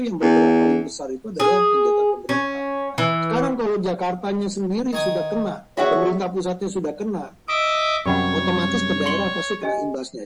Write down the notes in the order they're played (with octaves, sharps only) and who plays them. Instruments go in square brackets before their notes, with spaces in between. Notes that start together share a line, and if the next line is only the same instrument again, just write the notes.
[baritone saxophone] E2
[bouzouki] G#4
C#4
E3
[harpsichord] D#3 G#5 D#6
[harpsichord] E2 [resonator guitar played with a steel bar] F#4 E5 F#5 [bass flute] C#5
[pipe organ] D#5 E5 D6 [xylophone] D#6
[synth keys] F#2 C3 G3 [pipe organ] C#5 [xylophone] F#5 B5 C#6
[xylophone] C6 C#7 G7
G4 D#5 G#5